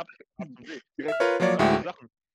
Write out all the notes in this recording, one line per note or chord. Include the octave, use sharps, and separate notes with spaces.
E5 F6
F4 A#4 B4 C#5
F3 F#3 A#3 C#5 D5
D2 A2 G#3 F#4 E5 G5